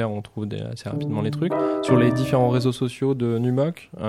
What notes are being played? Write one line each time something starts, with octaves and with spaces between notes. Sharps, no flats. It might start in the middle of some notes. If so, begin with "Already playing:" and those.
D3
D#4 G4 B4 D#5 E5
D#2 C3 D#4 D5 A6
C#4